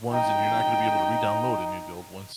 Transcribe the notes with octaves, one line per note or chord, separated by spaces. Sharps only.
D#4 G5